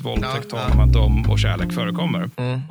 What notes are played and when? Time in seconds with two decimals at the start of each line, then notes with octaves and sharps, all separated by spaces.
0.16 G#3
0.68 B1 C#4
1.24 G#1
1.59 F3 D4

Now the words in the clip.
Våldtäkt ja, talar man inte om och kärlek förekommer. Mm.